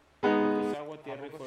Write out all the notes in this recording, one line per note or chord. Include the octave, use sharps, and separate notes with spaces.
G#3 B3 D#4